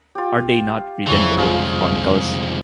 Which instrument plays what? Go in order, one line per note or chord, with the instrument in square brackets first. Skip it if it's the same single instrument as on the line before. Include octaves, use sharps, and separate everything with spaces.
[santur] F4 G4
[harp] F2 D3 [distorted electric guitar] E3 [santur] G#3 C#5
[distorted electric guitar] C2 G#2 [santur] F4 G#4 F5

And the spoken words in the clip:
are they not written in the book of Chronicles